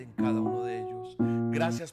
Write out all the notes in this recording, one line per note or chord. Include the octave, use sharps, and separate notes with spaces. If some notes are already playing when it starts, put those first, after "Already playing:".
A2
F#4
A#2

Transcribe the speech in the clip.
en cada uno de ellos. Gracias